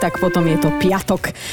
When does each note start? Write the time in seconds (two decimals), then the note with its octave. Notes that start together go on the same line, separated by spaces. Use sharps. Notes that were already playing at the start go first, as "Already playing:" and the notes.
Already playing: C5
0.17 F4
0.37 F4 C5
0.48 D4 D5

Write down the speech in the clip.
tak potom je to piatok.